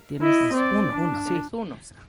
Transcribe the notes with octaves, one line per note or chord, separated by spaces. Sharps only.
E4 D#5
C4 D5
D4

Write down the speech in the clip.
Tienes Es uno. uno. Sí. Eres uno.